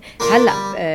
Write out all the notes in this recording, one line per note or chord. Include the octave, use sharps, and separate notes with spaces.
A#3 D4 F4 A#4
G3